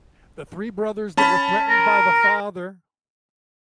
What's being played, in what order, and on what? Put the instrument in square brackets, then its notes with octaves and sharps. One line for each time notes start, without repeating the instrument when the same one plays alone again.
[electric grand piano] C#4 A5 B5
[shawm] A#4